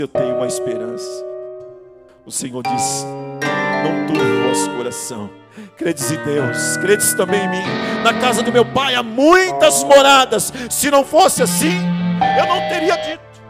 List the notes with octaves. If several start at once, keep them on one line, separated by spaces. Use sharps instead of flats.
F#4 D5 D#5
C#3 G5
D3 G3 C4 D4 A#6
E5
D4 G4 A#4
A#2 D#4
D#3 B4 E5
F#3 F#4 A5
C3 A3 D#5
A#3
C#3
D2
F3
D#5 F#5 G5 A6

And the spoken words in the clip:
eu tenho uma esperança. O Senhor disse: Não turve o vosso coração. Credes em Deus, credes também em mim. Na casa do meu pai há muitas moradas. Se não fosse assim, eu não teria dito.